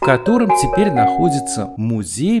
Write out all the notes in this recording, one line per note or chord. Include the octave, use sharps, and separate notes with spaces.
F#4 A#5
A#4 C#5
F#4 G#5
A#4 C#5
C#4 F#5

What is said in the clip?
котором теперь находится музей,